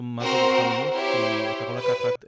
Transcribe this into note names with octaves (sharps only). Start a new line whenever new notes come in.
C4 F#4 A#4 C5
E4 G4 C5 C#5
B4